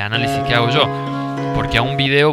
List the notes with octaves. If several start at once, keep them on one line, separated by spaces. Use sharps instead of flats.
C#3 C#5
C#5
C#3
B4
G#3 G#4
C#4
C#3 B4
C#3